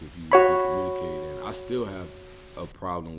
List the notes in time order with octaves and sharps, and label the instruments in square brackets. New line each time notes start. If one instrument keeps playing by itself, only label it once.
[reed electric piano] F#4 C#5 B5